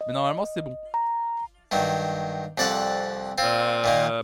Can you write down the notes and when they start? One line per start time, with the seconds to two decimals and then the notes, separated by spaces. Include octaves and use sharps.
0.01 D#5
0.94 A#5
1.71 G2 D#3 F#3
2.58 C2 F2 D5 F#5 A5 C#6
3.38 C4 F4
3.84 A#2 D#3 A#3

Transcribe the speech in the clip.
Mais normalement c'est bon. Euh...